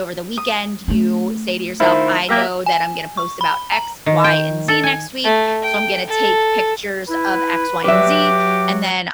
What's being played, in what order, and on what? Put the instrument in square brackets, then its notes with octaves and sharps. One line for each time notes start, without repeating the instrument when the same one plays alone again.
[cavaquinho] D#6
[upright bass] A3 C#4
[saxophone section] D#3 F4 C5 [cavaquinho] E4
[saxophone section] A#3 G4 [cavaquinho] E5
[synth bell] G#5
C#6
B5
A#5
[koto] D#3
G5
A4
G#5
[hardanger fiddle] A3
G5
A4
[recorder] E4 [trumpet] B4
[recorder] F#3 [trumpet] G4 [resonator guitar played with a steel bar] B4 E5 [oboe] D6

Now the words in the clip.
over the weekend. You say to yourself, I know that I'm going to post about X, Y, and Z next week. So I'm going to take pictures of X, Y, and Z. And then